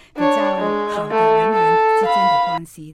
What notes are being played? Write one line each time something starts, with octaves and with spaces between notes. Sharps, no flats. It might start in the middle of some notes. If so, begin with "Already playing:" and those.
D4 C#5
G#3
A3
A4
F5 B5